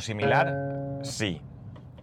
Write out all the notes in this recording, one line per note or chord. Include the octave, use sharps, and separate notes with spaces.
C#3